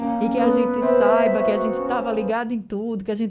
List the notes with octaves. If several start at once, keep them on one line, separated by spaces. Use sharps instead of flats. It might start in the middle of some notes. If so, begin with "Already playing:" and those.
Already playing: A#3 C#4
B3 B4
C4 E5
F#4
C#4
B4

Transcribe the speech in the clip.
e que a gente saiba que a gente estava ligado em tudo, que a gente